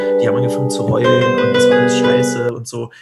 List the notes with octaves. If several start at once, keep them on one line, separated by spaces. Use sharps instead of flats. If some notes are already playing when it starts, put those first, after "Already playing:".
Already playing: G3 D4 G#4 B4
C3 G3 B3 C5
C5
B4
B4
G#4
B4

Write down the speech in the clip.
Die haben angefangen zu heulen und das war alles scheiße und so.